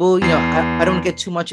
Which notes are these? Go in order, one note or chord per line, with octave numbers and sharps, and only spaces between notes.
E2 C7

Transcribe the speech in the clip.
we'll, you know, I, I don't get too much